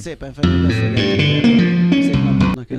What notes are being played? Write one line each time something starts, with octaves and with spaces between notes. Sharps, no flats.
F2
A2
G2
D3
A#3
F3
C#4
C2
B1